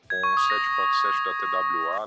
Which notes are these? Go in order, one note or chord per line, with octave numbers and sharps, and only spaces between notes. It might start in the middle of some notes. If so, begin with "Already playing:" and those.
G#6
C#6
D#6
A#6